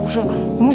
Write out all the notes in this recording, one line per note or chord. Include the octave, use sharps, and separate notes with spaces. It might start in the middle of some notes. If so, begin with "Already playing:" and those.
Already playing: D#2 D#5
C#3 F#3 A3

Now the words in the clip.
уже ему